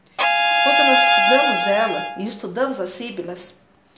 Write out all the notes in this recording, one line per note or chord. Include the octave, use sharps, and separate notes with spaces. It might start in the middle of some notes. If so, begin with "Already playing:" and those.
F5 G#5